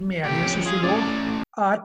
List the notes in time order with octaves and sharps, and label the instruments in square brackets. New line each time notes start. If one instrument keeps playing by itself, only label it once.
[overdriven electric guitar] C3 A3 [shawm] G4
[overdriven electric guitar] F3 C#4
[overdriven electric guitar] F4 [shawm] G#4
[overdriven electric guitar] A2 C#4 [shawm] D5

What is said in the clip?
mediesosiolog, er